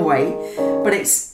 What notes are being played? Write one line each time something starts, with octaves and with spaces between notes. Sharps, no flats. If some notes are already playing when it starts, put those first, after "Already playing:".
Already playing: G#3
D#3
D#3 C#4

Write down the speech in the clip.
way. But it's